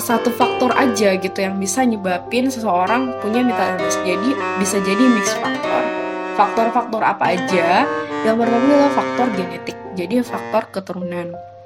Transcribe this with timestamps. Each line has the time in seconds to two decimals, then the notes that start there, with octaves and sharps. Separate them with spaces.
0.10 G2 A4
0.40 F#2 G4
0.71 G2 G4
2.87 G4
3.17 G3
3.34 F#4
3.49 F#3
3.79 G3 D#4
4.10 G3
4.36 G3
4.41 F#3
4.64 F#3
4.72 G3
5.27 A3
5.35 A#3
5.44 C4
5.54 D4
5.63 F#3 D#4
7.24 A#3
7.37 C4
7.48 F#3 D4
7.79 D#3
8.09 D3
8.41 C3
9.34 A#3
10.25 A#2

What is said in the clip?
satu faktor aja gitu yang bisa nyebabin seseorang punya mental illness. Jadi bisa jadi mix faktor. Faktor-faktor apa aja? Yang pertama adalah faktor genetik. Jadi faktor keturunan.